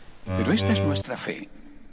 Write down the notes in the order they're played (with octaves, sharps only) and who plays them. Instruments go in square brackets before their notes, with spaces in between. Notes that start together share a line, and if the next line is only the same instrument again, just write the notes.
[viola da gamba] F#2
G2